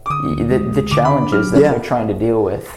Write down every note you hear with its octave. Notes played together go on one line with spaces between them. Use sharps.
D6
D3 D#6
D2
G#3
D2
D3 D6
B5
D4
F#3 F6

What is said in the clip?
the, the challenges that Yeah. they're trying to deal with?